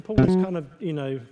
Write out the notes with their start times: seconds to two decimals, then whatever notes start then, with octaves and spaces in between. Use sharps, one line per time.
0.18 C3
0.23 G#3
0.28 F#3